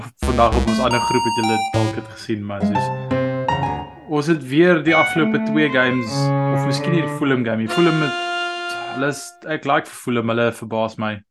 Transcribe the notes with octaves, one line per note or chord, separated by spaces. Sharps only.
C#2
C2
A3
A#5
G5
A2
G#3 E5 F5
C3 A5
C3 C4
E2 C#3 A#5
D2 G#5
F#5
A3
C5
C#3
D3
F4 F5